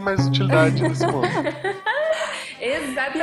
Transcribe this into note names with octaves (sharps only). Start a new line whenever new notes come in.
C3 C#4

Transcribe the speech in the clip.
mais utilidade nesse mundo. Exatamente